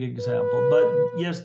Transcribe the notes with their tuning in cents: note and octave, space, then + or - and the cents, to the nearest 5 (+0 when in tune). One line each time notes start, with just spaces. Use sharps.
B4 -15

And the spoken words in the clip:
example, but yes,